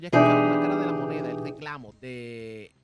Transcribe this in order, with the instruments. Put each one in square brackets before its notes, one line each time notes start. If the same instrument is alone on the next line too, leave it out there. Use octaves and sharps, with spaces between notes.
[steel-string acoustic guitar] B2 E3 D4 D#4 G4 G#4